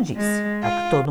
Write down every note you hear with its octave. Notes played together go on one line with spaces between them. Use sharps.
G#3
F4